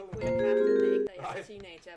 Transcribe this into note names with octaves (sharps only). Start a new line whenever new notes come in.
A#3 F4 C5
G#4
G4
G#3 C4 F4 G#4
A#4
G4
G#4